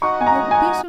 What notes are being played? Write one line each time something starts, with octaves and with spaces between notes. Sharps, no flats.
D#4 F#4 D#5 F#5 C#6
G#5
A#5
G#5